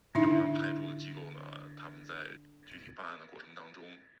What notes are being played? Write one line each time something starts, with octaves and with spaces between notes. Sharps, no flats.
D3 D#4 E4 E5